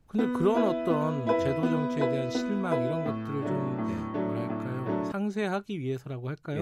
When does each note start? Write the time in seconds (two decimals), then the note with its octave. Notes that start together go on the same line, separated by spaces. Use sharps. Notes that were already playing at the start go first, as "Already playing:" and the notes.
0.19 B3
0.54 E4 B4
0.90 B3
1.27 E4 B4
1.63 B3
1.99 E4 B4
2.35 B3
2.70 E4 B4
3.06 A2
3.42 F#3 A3 D4
3.78 A2
4.14 F#3 A3 D4
4.50 A2
4.86 F#3 A3 D4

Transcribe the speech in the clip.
근데 그런 어떤 예. 제도 정치에 대한 실망 이런 것들을 좀 예. 뭐랄까요 상쇄하기 위해서라고 할까요?